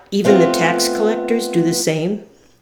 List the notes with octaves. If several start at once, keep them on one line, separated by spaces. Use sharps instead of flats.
A3 B3 C4 F4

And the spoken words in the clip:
even the tax collectors do the same?